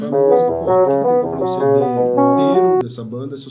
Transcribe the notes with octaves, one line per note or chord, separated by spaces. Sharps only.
C#3
B3
E2
F#3
C#3
B3
E2
F#3
C#3
B3
B2
C#4
F#3
F#4